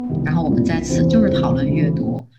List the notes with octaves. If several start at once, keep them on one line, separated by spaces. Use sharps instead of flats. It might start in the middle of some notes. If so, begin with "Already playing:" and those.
Already playing: B3
C2 C3 D#3
C2 A#2
E2 C3 E3 C4
C4
C#2 C#3 E3
D2 C#3 E3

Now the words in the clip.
然后我们在此就是讨论阅读。